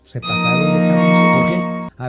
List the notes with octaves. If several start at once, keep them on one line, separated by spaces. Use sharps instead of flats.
F3 A#3 D#4 D#6
C#6